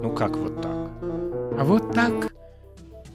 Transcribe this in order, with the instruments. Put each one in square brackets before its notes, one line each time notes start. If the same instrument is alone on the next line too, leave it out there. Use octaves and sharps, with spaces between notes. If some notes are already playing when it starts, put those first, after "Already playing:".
Already playing: [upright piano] A#2 A#3
[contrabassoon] D3
D#3
E3
F3
E3
F3
[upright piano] B2 B3
A#2 A#3
A2 A3
A2 A3
[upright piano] A2 A3 [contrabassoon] D#3